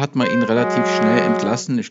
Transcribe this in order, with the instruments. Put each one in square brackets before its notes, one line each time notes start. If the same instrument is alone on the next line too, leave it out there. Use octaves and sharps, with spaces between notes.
[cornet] C5
[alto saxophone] F#3 [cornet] G#3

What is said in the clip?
hat man ihn relativ schnell entlassen. Ich